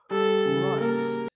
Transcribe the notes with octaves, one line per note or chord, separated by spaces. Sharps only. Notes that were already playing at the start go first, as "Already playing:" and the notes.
G3 A4
C#3
A#3 A#4